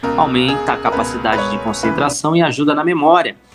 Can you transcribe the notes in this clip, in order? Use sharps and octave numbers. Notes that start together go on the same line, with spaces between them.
C#2 B2 A#4
G#4
A#4
C#2 B2 B4
B4
C#5
D#2 C#3 E3 B4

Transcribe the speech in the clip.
Aumenta a capacidade de concentração e ajuda na memória.